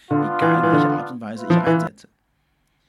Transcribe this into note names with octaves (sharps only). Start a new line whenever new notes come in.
D3 B3 D4 F4
E3
E3
D3
F4 B4 E5
F3
E3